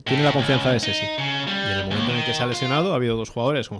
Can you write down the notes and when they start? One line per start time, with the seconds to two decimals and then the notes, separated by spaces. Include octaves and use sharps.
0.07 A2
0.38 C#2
0.83 D#4
1.18 C#3
1.47 G3
1.91 D#2
2.09 D#3
2.52 F4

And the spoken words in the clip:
tiene la confianza de Sesi. Y en el momento en el que se ha lesionado, ha habido dos jugadores, como